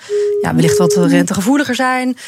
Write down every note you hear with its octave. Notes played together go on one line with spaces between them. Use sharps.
G#4
B3
G#4
C#4